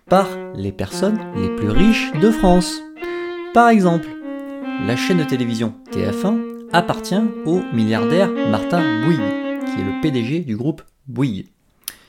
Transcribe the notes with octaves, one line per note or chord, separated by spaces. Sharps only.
F#3
F3
A#3
C4
D#4
F4
D#4
C#4
C4
A#3
A3
A#3
C4
A#3
C#4
D#4
C#4
C4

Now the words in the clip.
les personnes les plus riches de France. Par exemple, la chaîne de télévision TF1 appartient au milliardaire Martin Bouygues, qui est le PDG du groupe Bouygues.